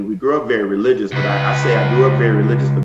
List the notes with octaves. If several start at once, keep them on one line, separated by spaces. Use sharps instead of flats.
C#2 B4